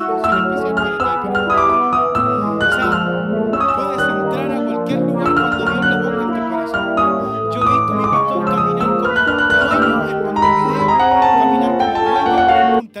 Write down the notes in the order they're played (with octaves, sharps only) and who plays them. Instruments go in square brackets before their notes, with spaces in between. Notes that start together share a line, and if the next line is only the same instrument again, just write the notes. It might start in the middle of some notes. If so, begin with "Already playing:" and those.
Already playing: [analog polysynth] E4 F#4 [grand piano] E6
[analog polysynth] A3
[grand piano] E6
[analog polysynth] F#3 [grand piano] F6
[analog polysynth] C#4
[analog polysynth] G#4 [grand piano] F6
[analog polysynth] B3 [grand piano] E6
[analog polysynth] G3
[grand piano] F6
[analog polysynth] E4 [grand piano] D#6
[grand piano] D6
[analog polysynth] B3 [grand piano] D6
[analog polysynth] E3 [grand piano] D#6
[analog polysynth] A2 [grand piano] E6
[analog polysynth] G#3
[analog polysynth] A#2 [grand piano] F#6
[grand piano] F6
[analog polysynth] F3 [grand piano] E6
[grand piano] F6
[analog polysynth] A#2
A3
[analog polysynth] C#4 [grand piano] E6
[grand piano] D#6
E6
[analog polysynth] G3
[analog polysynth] D#3 [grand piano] F#6
[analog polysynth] A#3
D4
F3
C#3
A#3
[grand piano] E6
[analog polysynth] D3 [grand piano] F6
[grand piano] F6
[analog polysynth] F#3
[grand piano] F6
[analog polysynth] D3 [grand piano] F#6
[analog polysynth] A#3
E4
A#3
[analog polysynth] G3 [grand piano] F6
[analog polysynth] C#4 [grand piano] D#6
[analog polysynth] A2
E3
[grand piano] D#6
[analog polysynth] A2 [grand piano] D6
[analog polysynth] G#3
[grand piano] D6
[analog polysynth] C#3 [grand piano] C#6
[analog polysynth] F3
[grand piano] E6
[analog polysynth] C#3 [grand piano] D#6
[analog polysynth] A#3 [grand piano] E6
[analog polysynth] B4 [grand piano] F6
[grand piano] F#6
[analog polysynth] D4 [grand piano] F6
[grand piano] F#6
[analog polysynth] A3 [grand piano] F#6
[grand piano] F6
[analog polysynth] G4 [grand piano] E6
[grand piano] F6
[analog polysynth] D#3
G#3
[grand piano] A#5
[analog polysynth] D#3 [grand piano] B5
[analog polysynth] C4
[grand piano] B5
[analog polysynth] G#4 [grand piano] A#5
[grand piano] F#5
[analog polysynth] C#4 [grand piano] A#5
[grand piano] A5
[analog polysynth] A#3
F4
[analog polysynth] A4 [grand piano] G5
[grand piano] A5
[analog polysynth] C#4 [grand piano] G#5
[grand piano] G5
[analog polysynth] A#3 [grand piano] F#5
[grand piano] F#5
[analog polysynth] F#4 [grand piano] F5